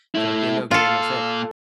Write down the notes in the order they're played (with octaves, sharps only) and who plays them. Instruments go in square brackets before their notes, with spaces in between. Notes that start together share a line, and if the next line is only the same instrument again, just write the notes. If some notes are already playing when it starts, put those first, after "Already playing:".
[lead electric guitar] A3 E4
[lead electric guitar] A#2 F5 [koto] F4 A4